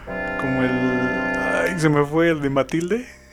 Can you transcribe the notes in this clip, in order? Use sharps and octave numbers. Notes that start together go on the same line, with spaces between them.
G2 C3 F#3 C4 D4 F4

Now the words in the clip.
como el... Ay, se me fue el de Matilde.